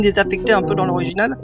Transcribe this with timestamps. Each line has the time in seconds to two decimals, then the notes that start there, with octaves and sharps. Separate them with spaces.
0.25 F#3
0.44 B3
0.62 D#3
0.82 C3